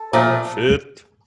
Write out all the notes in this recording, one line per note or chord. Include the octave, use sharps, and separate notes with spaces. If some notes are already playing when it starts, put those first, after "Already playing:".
Already playing: A4
A#2 F3 A3